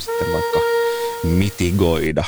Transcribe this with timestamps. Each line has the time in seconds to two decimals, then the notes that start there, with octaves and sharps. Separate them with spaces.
0.08 A#4
0.53 A#4